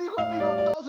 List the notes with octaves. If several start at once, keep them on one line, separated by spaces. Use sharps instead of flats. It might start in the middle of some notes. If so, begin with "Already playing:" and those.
A2 F5
G3 D5
D5